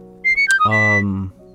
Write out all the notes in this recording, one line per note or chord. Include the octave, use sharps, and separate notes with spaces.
C7
C#7
G6
D#6
B6